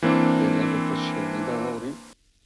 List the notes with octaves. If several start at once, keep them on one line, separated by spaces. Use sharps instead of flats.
E3 A#3 C4 D4